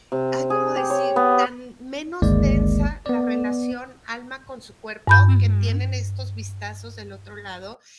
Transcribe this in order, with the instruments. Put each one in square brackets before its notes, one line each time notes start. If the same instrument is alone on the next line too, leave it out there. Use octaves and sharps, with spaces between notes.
[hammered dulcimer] C3
G#4
G4
C#5
B3
[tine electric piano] G1 C#2 D#3 G#3 A#3 D5
B3 D5
[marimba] G2 B5 G6